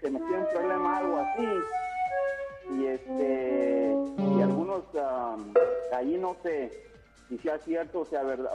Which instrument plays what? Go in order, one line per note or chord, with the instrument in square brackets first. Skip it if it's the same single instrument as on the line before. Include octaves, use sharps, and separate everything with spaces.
[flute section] E4
D#5
D4
G5
A4
F#5
C#5
F#4
[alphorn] C4
C#4
[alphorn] C#3 [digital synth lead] G3
[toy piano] B4 E5